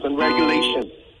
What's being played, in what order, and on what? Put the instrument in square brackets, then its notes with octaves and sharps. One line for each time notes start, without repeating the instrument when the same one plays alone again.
[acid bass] B3 [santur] D4 F#4 [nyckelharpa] B4 A5 [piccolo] C6